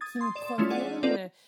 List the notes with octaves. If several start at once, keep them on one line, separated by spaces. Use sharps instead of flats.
D#6 G#6 A6
C6 D#6
D5 E7
F3 G#3 A3 C#4 E4 F4
G#4 D5 F#5
C4 D#4 F4 A4 B4 D5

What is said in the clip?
qu'il provienne